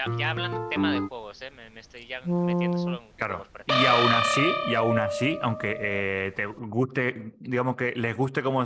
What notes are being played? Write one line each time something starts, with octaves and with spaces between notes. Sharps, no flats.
A#2
F4
A4
G2
G#4
F3
D5 D#5